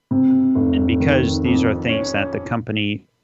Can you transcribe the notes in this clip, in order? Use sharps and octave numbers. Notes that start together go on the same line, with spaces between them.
C3
F1
D#3
F2
C#4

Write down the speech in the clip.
And because these are things that the company